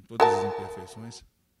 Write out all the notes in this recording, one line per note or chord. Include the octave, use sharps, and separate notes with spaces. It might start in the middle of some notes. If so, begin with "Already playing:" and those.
F#4 A#4 A5